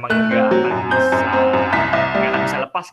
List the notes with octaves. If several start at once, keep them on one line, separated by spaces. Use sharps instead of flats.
A3 F#6
C4
F#3
F#2
C4 G6
F#2
C4
F#2
C2 B6
C2
G3
C2